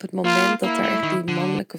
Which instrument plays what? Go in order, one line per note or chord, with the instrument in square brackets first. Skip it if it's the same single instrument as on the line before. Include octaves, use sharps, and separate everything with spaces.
[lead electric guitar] A#3 [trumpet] F4
[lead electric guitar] A#3 [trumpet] E4
[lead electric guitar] A3
D#3
D3